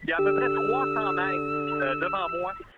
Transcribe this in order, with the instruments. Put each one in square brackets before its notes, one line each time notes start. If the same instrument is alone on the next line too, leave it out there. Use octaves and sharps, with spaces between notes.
[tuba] D3 [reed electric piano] G4 [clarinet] E6